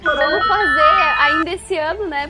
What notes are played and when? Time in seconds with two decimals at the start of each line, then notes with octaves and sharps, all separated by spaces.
0.06 F#6
0.21 A#6
0.41 E6
0.60 A6
0.80 D#6
0.98 D#7
1.17 A6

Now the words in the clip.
Vamos fazer ainda esse ano, né?